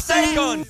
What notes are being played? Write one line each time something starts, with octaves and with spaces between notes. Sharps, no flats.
D#4